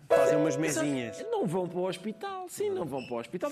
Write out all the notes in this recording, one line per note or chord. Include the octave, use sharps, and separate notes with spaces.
B4 C#5 E5